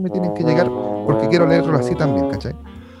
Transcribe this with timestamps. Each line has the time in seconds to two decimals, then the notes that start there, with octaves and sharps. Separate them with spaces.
0.09 G#2
0.41 B2
0.73 G#2
1.05 A2
1.36 C#3
1.69 B2
2.01 C#3